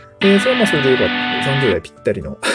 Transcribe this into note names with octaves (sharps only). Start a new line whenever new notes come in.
B3 D4